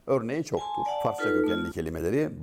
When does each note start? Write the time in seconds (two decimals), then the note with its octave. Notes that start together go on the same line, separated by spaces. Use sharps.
0.57 G#5 A5 C6
0.86 D5 F#5 A5
1.18 D#4 F4 A4 B4
1.44 A3 F4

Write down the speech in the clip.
örneği çoktur. Farsça kökenli kelimeleri